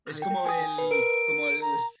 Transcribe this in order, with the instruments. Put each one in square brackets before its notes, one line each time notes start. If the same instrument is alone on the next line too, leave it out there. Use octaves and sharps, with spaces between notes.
[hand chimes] G5
G#5 D#6
B4
[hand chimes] A#4 [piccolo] D7
[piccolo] A#5